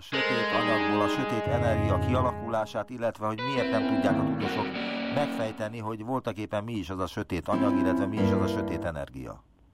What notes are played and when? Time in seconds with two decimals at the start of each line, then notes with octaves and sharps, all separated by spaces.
0.14 G#3 A4 A#4 C5
0.53 G3 D#4 G#4
1.46 F2 G#2 C#3
3.39 B4
3.57 C4 E4 B4
3.80 B3 C#4 E4
4.08 G#1 D#2 A2
4.41 G3 C4 F#4 A#4 F#5
4.75 A#3 C#4 D5
7.52 F3 C4 C#4 E4
8.17 G2 A#3 E4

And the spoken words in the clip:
sötét anyagból a sötét energia kialakulását, illetve hogy miért nem tudják a tudósok megfejteni, hogy voltak éppen mi is az a sötét anyag, illetve mi is az a sötét energia.